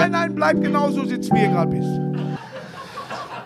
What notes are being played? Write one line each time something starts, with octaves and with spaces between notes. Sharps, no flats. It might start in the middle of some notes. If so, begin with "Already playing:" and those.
Already playing: B2 G3 D4
E3 G3 B3 D4
D3 F#3 B3 G5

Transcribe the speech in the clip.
nein, nein, bleib genau so sitzen, wie ihr gerade bist.